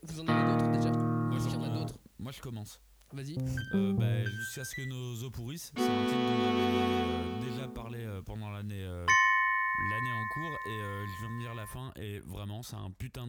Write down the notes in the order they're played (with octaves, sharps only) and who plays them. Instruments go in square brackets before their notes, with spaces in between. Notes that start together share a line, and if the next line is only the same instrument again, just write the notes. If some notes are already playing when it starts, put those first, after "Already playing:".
[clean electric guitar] A#2 D#3
[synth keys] C3
G6
G3
A#2
G6
B6
[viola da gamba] A3 B3 F#4
[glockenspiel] C6 A6 A#6 C#7